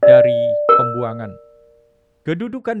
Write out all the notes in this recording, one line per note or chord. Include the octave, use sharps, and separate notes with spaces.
D5
A#4